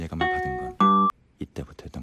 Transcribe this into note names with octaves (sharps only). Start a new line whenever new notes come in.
F#4
G2 D6